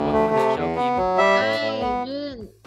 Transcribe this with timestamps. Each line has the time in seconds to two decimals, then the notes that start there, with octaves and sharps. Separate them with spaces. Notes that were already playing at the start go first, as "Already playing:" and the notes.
Already playing: D2
0.13 A3
0.33 C3
0.55 E2
0.75 B3
0.97 F#3
1.18 G3 E5
1.39 A2
1.60 A2
1.80 B3